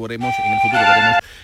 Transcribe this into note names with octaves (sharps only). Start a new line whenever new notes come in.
G5
F5 A5 F#6